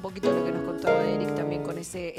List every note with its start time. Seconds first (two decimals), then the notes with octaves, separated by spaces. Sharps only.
0.23 C#3 B3 C#4 E4 G#4 C#5
0.87 D3 G#3 A#4 D#5 F5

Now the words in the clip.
poquito lo que nos contaba Eric también con ese